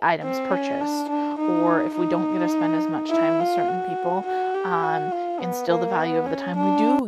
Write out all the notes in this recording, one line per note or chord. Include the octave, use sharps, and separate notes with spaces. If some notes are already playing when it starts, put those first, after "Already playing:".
C4
C#4
D4
D4
D#4
D#4
E4
F4
F#4
F#4
G4
F#4
F4
B3
A#3
B3
C#4
D4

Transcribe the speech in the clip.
items purchased. Or if we don't get to spend as much time with certain people, um, instill the value of the time we do